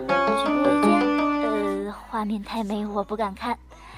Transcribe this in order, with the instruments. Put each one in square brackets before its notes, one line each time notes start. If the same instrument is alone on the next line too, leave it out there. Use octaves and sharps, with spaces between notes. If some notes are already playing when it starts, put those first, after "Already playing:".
Already playing: [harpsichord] C3
[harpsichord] F3 [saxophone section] C#4
[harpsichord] A3
[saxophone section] D4 [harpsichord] D#4
[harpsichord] B2
G#3
B3
D#4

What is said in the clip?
举步维艰，呃，画面太美，我不敢看。